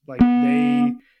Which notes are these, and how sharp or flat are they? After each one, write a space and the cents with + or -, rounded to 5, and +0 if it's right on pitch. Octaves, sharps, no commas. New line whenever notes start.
B3 -20